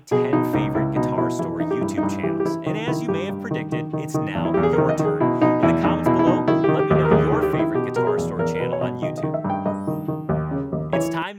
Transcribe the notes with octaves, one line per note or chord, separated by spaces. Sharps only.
B2 G#4
B2 D#4
C#2 D#4
C#2 E4
B2 D#4
B2 E4
E3 E4
E3 D#4
G4
G2 E4
D#4
G2 E4
E3 G4
G4
E3 E4
D#3
D#3 E4
G2 G4
G2
D#3
D#3
D#3
D#3
E2
E4
E2 G4
G#4
A#4
D#3
D#5
D#3
G#4
B2 E4
B2 D#4
E2 E4
E2 D#4
B2 E4
E4
B2 D#4
D#3 E4
D#3 G4
G4
D#2 G4
A#4
D#2 G#4
G#4
D#3
G4
D#3
E4
B2 G4
B2 A#4
G#4
E2
E2 A#4
A#4
B2 B4
C#5
B2 D#5
D#3 D#5
D#5
D#3
E5
G2
G5
G2 D#5
D#3
D#3
D#2
C#3
D#2
E3 C#5